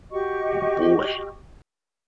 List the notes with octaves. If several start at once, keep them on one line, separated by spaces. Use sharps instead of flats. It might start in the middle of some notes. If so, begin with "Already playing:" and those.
F#4 G4 D#5 C#6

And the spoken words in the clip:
Bueno.